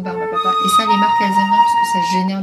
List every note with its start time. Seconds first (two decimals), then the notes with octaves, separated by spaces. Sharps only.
0.01 A4
0.33 D#6
0.87 A#5
1.71 A#5